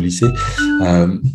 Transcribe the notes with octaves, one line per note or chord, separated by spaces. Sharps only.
G1 E6
D4 F#6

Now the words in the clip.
lycée. Euh,